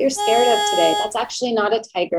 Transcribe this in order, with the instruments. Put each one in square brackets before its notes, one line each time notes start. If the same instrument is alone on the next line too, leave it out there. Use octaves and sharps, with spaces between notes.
[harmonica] G#4